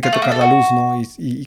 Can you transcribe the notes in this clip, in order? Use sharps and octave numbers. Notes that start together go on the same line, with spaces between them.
F4
A3
A#3
A4
F#4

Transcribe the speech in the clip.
que tocar la luz, ¿no? Y,